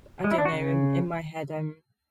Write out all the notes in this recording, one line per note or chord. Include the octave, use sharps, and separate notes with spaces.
G#3
E4
D4
F#4
C#3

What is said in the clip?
I don't know in, in my head I'm